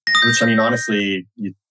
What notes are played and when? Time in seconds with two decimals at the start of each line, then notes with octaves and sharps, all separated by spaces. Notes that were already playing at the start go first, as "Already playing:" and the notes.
0.07 A#6
0.15 D#6
0.22 G6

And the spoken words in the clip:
Which i mean honestly you,